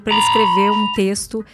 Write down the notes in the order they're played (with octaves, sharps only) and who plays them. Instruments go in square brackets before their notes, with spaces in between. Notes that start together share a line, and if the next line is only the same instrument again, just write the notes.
[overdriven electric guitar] A#5 B5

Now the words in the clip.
para ele escrever um texto